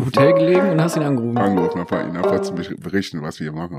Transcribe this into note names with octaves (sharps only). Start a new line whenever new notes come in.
C#5
C#4
E4
D#4
B3
A#4
D#4
G3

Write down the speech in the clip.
Im Hotel gelegen und hast ihn angerufen. Angerufen, einfach ihn einfach zu berichten, was wir machen.